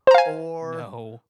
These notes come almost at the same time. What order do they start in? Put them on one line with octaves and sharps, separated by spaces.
C5 A#5 F5 G#5